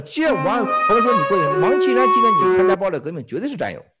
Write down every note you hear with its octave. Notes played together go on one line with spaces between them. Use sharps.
C4
D#5
C#5
F#4
C#6
F#3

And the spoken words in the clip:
既然王，甭说你过去，王岐山今天你参加暴力革命，绝对是战友。